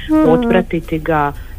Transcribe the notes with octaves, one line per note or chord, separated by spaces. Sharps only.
D#4
B3
A#3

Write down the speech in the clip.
otpratiti ga,